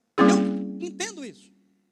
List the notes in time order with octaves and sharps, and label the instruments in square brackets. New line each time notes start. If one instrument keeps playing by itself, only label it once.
[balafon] G3 A#3 C4 C#4 E4 G#4